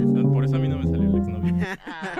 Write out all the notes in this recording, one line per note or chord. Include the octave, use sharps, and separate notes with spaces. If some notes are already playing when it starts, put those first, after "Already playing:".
Already playing: C#3 G3 A#3 G4
C#4
C#3
C4
C4
E2
E2
G3
F2 F4
F2
F3